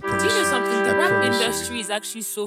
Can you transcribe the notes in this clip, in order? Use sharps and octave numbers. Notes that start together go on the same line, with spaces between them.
G3 E4 G4